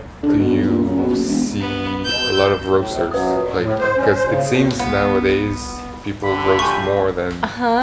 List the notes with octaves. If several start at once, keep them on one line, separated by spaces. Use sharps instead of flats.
D3
B2
B1
A#2
C#3
B2
F#1
E1
B3
E6 G6
A2
F#2 B4 D#6
A2
C5
C#4
C5
C#3
B2
C2 B3
D3 B5
A3 F4 G4 G#5 C#6